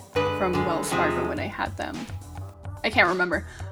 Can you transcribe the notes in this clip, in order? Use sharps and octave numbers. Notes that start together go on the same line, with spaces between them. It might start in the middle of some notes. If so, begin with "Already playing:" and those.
D3 G#3 B4
D3 G#3
C3 F3 G#3